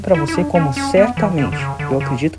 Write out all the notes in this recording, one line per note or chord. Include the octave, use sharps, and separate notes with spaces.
E4
E4
D4
C#4
C#4
B3
E3
D3
D3
C#3
D3
C#3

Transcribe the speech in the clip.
para você como certamente. Eu acredito